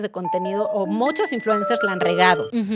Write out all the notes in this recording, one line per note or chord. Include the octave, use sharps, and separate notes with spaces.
A5
D#5
D#4
B6
E6
D5
F6
A4
G7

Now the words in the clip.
de contenido o muchos influencers la han regado,